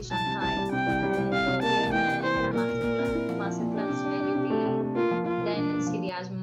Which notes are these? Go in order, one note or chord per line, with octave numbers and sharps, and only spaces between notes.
C2 A5
C3
C2 A5
G3
C3 G5
C2
G3
C2
C3 F5
C3
A#3 A5
E3
E3 G5
C3
E3 C5
A#3
A#2 A#4
A#2
A#2
C4
E4
F3
F3
A#2
D4 G4
C3
D4
D4
C3
A3
C3
A3
A#3 F4
F3
F3 F4
A#3
F3 D4
A#3
F3